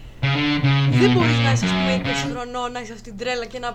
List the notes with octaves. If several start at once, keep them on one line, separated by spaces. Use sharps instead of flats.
C#3
D3
C#3
B2
A#2
F#2
C#3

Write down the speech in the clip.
δεν μπορείς να είσαι ας πούμε 20 χρονών, να είσαι αυτή την τρέλα και να